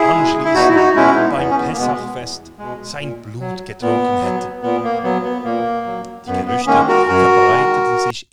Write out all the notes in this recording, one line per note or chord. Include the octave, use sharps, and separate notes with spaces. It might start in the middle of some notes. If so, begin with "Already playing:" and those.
Already playing: E4 G#4
B2 G#3
E4
E2 D#4 F#4
E4
D#4 F#4
B2 G#3 C#4 E4
B3 D#4
E2 B3
C#4
B3
A#3
B2 G#3 B3
E2
B2 G#3
A#2
F#3
A#2 B3
F#3
A#2 B3
A#3
F#3 B3
B3
A#2 A#3
F#3
F#2 B3
B3
D#3 G#3 A#3 C#4
F#4 A#4
F#2 F#4 A#4
D#3 G#3